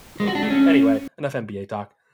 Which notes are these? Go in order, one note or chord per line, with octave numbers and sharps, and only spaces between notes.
G#3
F#4
D4
A3
C#4